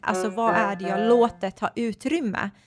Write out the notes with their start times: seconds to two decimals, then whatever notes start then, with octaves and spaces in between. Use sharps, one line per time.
0.10 F#3
0.47 F3
0.83 F3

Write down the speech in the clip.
Alltså vad är det jag låter ta utrymme